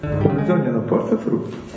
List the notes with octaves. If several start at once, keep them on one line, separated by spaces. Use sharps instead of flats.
D3
G#2
G3
C#3
G#3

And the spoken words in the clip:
La menzogna non porta frutto.